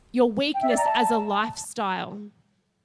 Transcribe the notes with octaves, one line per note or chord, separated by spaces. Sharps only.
G5
E5
D5
A#5
A5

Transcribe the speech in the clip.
your weakness as a lifestyle?